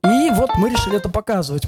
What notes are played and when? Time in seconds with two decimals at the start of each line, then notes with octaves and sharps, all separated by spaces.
0.04 F5
0.29 F5
0.49 A4
0.75 A#4
0.90 C5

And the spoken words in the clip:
И вот мы решили это показывать.